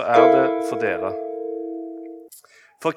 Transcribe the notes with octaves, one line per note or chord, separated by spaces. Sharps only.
E4 A4 A#4 E5 F5